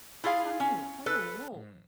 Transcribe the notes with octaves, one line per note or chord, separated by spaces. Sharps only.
E4 F4 G#4 F5
C#4
A4 B4